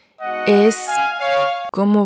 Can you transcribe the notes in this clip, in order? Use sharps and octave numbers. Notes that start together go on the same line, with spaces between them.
G#3 B3 D#4 F#4 D#5 F#5
F5 G#5
C#5 F5